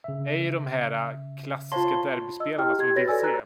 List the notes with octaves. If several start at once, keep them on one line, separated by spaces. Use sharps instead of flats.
C#3 E5
F4 C5 C#5 F5 A5 C6
D#5 E6
E4 G4 G5 F6
G4 G#6
F#4 B4 C#5 A6 A#6
A4 D5 G#5 E6
B4 A#5 F#6 A6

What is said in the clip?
är ju de här eh, klassiska derbyspelarna som vi vill se.